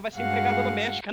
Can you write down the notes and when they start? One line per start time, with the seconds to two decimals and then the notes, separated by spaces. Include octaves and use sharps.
0.15 G2 G#3 F#4 G#4 F5 F#5